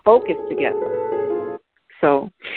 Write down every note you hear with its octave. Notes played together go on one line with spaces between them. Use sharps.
G#4
A4
G#4
F#4
G#4
A4
B4
A4
G#4
F4